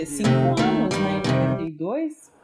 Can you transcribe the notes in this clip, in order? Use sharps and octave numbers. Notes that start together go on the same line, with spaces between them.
F2 C3 D#3 A3
D#2 D#3 A3
G2 D#3 G3
F2 C3 D#3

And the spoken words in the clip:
exibiu. Cinco anos, né? Em 92?